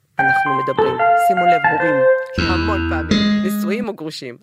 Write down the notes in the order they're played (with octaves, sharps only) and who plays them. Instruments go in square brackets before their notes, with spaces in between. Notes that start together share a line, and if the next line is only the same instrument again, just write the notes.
[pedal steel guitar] G5
C6
A4
F5
F5
A5
C5
[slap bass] E2
G#3